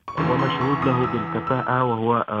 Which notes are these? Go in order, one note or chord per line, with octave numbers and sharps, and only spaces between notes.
C#6
E2 C#3 E3 C6
C6
C#6
D#6
E6
E6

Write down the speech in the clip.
ومشهود له بالكفاءة وهو